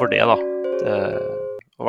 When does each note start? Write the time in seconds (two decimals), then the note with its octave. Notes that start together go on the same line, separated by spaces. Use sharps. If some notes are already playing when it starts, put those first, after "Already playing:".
Already playing: C#4 D5
0.33 F#4
0.64 C5
0.72 G#4 C#5
1.13 G#4 C5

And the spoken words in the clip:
for det, da. Det, og